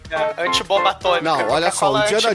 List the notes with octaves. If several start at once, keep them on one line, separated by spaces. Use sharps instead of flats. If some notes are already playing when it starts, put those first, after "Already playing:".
A3 D#4 A4
C4 F4 A4
A3 D4 F4 C5
G4 A#4 D5
A3 D4 F4 A#4